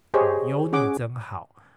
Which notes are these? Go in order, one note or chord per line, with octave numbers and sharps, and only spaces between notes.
G4 G#4 C5 C#5 D#5
C#4 G#4 F#5 D6